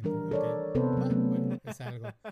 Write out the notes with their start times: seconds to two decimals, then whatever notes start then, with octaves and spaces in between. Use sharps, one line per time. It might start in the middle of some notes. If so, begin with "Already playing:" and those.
0.02 D#3 E3 G3 D4 A#4
0.31 A4 C#5 D5
0.75 C3 B3 C4 A4 B4 C5
0.93 C3 F#3
1.10 F#3 A3 B3 C#4